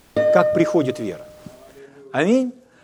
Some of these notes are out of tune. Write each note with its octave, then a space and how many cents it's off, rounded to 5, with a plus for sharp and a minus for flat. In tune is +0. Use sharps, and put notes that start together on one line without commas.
D#5 -35